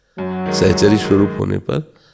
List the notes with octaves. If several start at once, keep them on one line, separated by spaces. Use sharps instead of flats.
F#2 F#3
D#3 G#3
F#2
D#3 G#3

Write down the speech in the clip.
सहचरी स्वरूप होने पर